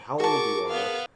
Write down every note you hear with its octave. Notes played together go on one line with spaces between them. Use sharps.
F#4 G#4 A#4 A5 C#6 D6
B3 F5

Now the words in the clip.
how old you are.